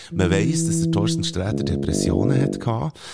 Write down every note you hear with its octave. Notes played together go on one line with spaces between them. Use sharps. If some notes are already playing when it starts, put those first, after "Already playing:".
E3
C#2
G1